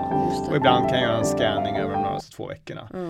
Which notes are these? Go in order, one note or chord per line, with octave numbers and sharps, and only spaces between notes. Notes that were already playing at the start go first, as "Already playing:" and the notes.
Already playing: F2 D3 G3 G5 A5
F2 D3 G3 G5
A5
F2 D3 G3 G5
E5
D5
F2 D3 G3 D5
E5
F5
G2 D3 A3 F5
G5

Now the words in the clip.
Och det. ibland kan jag göra en scanning över de närmaste två veckorna.